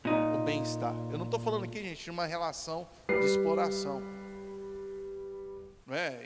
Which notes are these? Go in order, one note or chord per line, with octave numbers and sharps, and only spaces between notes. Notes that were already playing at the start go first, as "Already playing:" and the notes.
A#2 D#4
G3 B4 C7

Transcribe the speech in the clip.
o bem-estar. Eu não estou falando aqui, gente, de uma relação de exploração, não é?